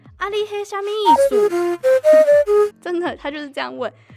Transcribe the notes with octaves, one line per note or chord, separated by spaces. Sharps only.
A#5
C#5
G#4
F4
C5
D#5
D5
G#4